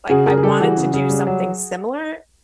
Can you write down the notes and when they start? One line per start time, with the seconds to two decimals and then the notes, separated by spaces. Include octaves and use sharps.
0.10 C#3 F#4 G#4
0.26 C#3 G#4 A#4
0.38 G#4
0.43 G3 G4 A4
0.60 E3 F#4 G#4
0.77 C#3
0.93 C#3
1.10 G3
1.27 F#3